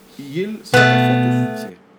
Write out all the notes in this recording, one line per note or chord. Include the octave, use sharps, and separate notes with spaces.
B2 A3 B3